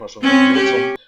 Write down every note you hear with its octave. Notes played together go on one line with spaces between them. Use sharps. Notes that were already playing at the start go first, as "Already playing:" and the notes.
C4 C#4
C#4 G4